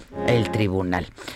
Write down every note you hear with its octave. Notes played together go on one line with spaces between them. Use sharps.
F2 C#3 F3 G#3